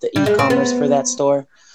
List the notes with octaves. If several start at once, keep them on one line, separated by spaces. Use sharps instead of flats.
G3
G#3
C4
B3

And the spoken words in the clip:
the e-commerce for that store.